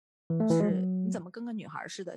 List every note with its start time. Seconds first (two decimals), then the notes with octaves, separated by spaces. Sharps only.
0.30 E3
0.40 A3
0.50 E3
0.60 G#3
0.70 F#3